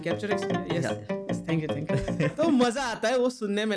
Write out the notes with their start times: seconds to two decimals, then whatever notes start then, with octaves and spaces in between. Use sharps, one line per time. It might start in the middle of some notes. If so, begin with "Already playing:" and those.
Already playing: D#3
0.11 G#2
0.31 G3 F4
0.42 G4
0.50 A#1 F4
0.70 D#3 G#4
0.90 G#2
1.10 G3
1.29 A#1
1.49 D#3
1.69 G#2
1.89 G3
2.08 A#1
2.23 C5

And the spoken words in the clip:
CaptureX India. Yes. Yeah. Yes. Thank you. Thank you. तो मजा आता है वो सुनने में.